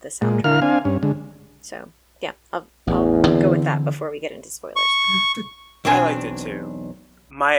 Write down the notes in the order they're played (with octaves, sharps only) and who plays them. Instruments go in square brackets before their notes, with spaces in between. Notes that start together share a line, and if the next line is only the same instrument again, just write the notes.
[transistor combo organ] A#2 G#3
D3 E4 A#4 F5 F6
C4 D4 F5 G#5
G2 C#4
D3 G#3
[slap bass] A1 [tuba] E2
[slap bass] D3 E3 C4
[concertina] C#6
[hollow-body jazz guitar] B1 E2 C4 D4 G#5